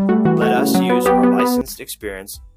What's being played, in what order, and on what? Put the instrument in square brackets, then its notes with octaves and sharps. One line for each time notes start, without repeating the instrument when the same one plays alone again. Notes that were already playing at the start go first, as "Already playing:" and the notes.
Already playing: [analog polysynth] G3
A3 F#4
E3 F#4
A3 F#4
C#3
F#3
B3
B3 G4
B3
B3